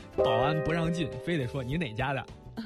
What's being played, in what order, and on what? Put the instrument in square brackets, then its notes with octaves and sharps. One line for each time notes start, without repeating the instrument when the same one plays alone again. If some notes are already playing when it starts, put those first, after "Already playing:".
[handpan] G4 C5 D#5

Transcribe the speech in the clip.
保安不让进，非得说你哪家的，